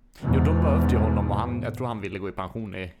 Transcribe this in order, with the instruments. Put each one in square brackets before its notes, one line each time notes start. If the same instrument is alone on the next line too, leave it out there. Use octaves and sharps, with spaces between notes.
[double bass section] E2 G#2 B2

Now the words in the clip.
Jo, de behövde ju honom och han, jag tror han ville gå i pension i,